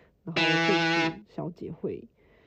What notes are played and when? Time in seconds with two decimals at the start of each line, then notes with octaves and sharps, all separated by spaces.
0.37 E3